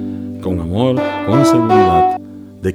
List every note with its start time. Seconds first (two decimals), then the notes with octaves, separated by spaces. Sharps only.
0.97 D4
1.32 E4
1.70 F#4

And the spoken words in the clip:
con amor, con seguridad de